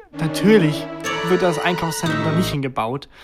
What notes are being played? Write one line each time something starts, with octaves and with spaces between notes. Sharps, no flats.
D#3 C#4 D4
E4
A4 C#5 D5 A#5 B5 F#6
A1 D#4 E5 C#6